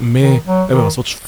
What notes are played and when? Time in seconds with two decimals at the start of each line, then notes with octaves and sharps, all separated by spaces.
0.20 D#3
0.45 F#3
0.71 D#3